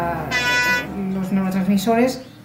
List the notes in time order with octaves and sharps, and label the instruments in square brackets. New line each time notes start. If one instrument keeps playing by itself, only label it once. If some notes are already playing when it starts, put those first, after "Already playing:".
Already playing: [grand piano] D2 C3 F3 A#3
[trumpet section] B3 B4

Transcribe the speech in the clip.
los neurotransmisores